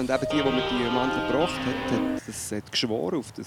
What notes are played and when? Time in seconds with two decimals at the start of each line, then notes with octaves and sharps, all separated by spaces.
0.15 D#5
0.30 D#3 A#4
0.46 D#3 G4
0.57 F3
0.67 G3
0.77 F3
0.93 G4
1.09 D#4
1.40 D#3 C4
1.51 F2
1.56 G2
1.71 A#3
1.81 C4
1.93 D#4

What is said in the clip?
Und eben die, die mir die Mandel gebracht hat, hat, das hat geschworen auf das.